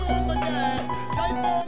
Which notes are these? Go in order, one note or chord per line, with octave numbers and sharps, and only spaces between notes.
B2 F#5
G#5
B3
F#5
G#5
B2 B5
B5
A5
B3
F#5
G#5